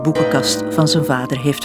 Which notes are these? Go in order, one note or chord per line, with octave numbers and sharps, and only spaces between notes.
A2 D#4 B4 G5